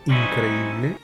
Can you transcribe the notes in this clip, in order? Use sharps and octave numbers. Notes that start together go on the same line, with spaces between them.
G3 C4 C#4 D#4 E4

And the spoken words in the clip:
increíble